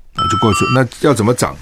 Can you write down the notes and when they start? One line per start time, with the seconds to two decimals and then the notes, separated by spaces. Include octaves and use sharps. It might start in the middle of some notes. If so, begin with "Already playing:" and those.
0.19 E6
0.52 D6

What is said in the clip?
啊，就过去。那要怎么涨？